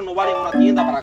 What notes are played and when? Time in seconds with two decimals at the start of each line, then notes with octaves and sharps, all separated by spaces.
0.21 C#5 D#5 F#5 A5 D6
0.35 A5 D6
0.52 B3 D4 D5 G#6
0.78 E5 A5 B5 C6 D#6 G#6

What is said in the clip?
no vale en una tienda para